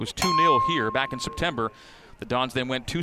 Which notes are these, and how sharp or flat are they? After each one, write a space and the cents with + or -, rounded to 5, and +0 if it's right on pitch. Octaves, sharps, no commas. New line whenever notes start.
C6 +30